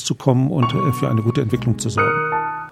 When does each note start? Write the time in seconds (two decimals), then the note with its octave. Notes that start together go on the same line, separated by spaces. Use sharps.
0.63 B2 D3 F#3 C#6 F7
1.49 B1 G#3
1.98 D#3 A#4 D#6 F6 F#6 C#7
2.32 A5